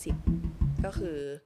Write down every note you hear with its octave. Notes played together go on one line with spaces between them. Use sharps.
D#3
E3
D#3
C#3
D#3
E3